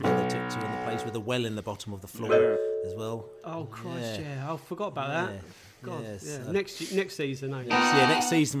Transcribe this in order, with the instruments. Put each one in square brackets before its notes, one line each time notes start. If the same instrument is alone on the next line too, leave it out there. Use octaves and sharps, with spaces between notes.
[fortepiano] B1
[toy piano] F#4 A4 A#4 C#5 D#5
[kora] A#3 B3 F4 [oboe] D#4 [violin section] F#5 [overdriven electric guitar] G5 A5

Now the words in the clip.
well. They took to and the place with a well in the bottom of the floor Yeah. as well. Oh Christ! Yeah, I forgot about Yeah. that. God, Yes, yeah. uh, next ye- next season, eh? Next, yeah, next season